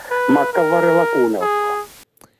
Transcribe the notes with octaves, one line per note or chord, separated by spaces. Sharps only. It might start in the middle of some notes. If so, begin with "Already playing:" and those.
B4
A#4
G#4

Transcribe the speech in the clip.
matkan varrella kuunneltua.